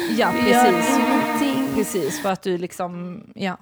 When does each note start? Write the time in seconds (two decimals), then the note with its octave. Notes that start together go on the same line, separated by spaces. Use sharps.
0.14 A#3 D#4